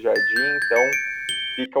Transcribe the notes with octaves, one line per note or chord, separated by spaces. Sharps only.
A6
G6
G#6
C#7
D7
G7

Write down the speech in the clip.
Jardim. Então, fica